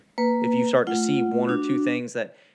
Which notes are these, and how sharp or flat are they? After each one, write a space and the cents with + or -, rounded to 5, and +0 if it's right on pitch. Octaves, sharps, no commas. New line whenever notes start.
A#3 +0 B4 +0
A3 +0 F4 -15 F#5 +0
D4 +0 F#4 +0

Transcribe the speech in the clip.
If you start to see one or two things that